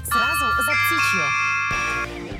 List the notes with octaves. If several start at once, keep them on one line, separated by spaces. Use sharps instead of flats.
D6 F6 A6
G#6 C7 D7
C#6 D#7 E7
E7